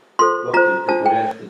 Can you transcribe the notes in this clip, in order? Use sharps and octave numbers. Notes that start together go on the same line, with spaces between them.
F4 A4 C5 C6
F4 C5 A#5
D4 F4 C5 A5
G5